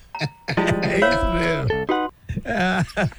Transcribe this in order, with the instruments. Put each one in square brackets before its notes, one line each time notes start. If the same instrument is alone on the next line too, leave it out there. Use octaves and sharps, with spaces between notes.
[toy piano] A#5
[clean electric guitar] F3 G3 G#3 [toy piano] E4 F4
[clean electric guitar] E4 [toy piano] C5 C#5 F5
[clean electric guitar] C2 A4
[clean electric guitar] D#4 B4 F#5 [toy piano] F#4 C6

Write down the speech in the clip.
É isso mesmo.